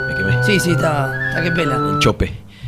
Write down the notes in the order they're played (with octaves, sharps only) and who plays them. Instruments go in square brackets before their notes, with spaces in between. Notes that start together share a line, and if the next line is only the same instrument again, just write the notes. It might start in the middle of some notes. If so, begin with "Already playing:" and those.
Already playing: [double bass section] C3 [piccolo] F#6
[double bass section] B2
[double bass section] C3 [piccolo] F6
[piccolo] E6
F#6
G#6
A6
G#6
F#6
F#6
[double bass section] D3 [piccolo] E6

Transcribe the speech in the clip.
Me quemé. Sí, sí, está, está que pela. El chope.